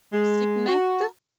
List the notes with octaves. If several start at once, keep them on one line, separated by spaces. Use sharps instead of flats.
G#3
F#4